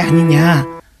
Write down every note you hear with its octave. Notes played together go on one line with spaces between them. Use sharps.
E3